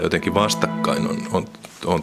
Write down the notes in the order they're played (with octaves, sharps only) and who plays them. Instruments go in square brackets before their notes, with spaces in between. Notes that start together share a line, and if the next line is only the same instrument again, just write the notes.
[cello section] E3 A3 B4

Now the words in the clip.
jotenkin vastakkain, on, on on